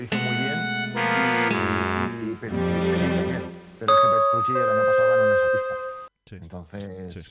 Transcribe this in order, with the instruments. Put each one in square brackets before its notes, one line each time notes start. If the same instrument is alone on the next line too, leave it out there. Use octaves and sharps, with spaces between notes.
[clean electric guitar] B2 G#3 A3 [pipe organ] F#5
[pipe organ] F3 A#3 B3
[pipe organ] F#2 [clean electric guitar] G#3
[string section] F2 G3
[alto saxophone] C#5 [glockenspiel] D#6
[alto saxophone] C5